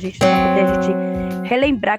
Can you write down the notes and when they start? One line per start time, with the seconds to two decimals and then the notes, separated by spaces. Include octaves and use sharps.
0.21 F#3 C4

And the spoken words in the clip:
gente, para poder a gente relembrar